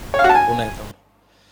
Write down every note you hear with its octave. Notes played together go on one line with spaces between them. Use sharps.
C#5
F5
F#4
A5
G#5